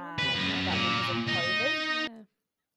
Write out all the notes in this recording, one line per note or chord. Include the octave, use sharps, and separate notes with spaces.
B4
F#2
A#2
D#4